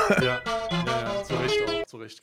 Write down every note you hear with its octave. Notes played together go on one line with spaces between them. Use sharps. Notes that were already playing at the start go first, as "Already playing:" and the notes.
B4
A3
E3
A3
G3
D#2
G#4
E4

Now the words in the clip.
Ja, ja, ja, zu Recht auch, zu Recht.